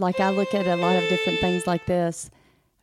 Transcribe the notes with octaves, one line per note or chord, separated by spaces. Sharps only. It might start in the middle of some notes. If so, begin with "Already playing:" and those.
C5
A4